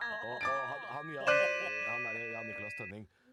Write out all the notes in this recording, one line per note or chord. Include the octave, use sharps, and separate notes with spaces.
G#6 A#6
D6 A6 D7
C5 D5 F#6 B6 D#7 E7